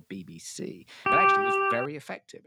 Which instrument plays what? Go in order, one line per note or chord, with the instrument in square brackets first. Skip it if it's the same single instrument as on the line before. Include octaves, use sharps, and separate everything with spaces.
[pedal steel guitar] G4